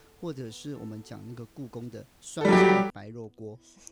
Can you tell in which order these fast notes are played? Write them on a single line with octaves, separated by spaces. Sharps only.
A4 G3 F#3 G4